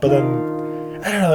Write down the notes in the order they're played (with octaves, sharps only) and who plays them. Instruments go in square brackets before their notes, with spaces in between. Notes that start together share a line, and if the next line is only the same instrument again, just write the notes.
[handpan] D#3 D4 D#4 F4 F5